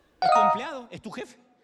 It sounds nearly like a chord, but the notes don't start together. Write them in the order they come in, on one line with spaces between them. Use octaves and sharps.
F#5 F5 D#5 D#6 A#5